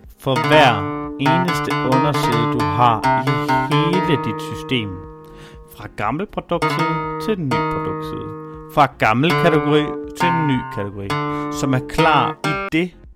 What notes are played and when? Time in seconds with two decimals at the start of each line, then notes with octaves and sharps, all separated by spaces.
0.36 D#3
0.44 D3
0.52 C3
0.60 D3
1.26 C3
1.48 D3
1.70 D3
1.92 D#3
2.14 D3
2.23 D#3
2.32 D3
2.59 D3
3.04 C3
3.27 D3
3.48 C3
3.71 D3
3.93 D#3
6.62 D#3
6.70 D3
6.79 D#3
7.51 D#3
9.30 D3
10.20 C3
11.10 D3
11.98 D#3
12.44 G3